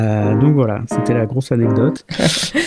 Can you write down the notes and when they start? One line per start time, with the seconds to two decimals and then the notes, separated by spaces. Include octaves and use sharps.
0.20 C3 D#3 A#3
0.91 A#2 G#3 D#4
1.62 C3 G3 C4 D#4